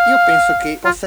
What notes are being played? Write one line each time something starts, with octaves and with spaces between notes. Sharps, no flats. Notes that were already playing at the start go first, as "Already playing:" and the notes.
Already playing: F5
F4